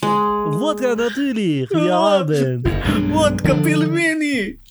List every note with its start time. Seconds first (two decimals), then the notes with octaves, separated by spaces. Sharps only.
0.03 G#3
2.65 F#1 F#2
2.85 B1 G2 G#3 D4
3.44 D3 F3 A#3 D4